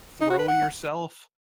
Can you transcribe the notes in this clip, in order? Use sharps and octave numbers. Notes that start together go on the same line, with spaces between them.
D#4
F#4
B4
F#5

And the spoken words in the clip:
throw yourself